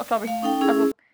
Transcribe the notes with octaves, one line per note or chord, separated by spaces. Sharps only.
A3 F5
C#4 D#4 A4 G5
C#4 E4 G#4